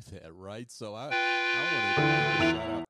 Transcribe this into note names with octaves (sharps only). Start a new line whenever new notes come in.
F4 B4 G5
D2 D3 E3
E2 E4 F7